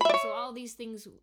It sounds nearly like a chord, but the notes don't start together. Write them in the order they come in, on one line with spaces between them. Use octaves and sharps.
B5 E5 D5 C#5